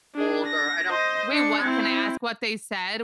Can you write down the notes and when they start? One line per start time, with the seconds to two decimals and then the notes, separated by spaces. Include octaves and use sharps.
0.15 D4 G#4
0.46 A#6
0.88 C5 D#5
1.32 D4 C#7
1.64 C4 E4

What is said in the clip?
vulgar. I don't. Wait, what? Uh, Can I ask what they said?